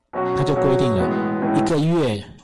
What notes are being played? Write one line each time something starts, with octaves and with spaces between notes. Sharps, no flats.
B2 F#3 C#4 F#4
B2 F#3 C#4 F#4
A2 E3 G#3 B3
A2 E3 G#3 B3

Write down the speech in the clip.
他就规定了一个月